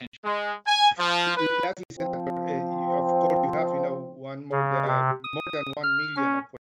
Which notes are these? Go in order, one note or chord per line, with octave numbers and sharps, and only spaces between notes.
G#3
G#5
F3
B4
F3 C4
C#3
C3
D#6
F6
C#4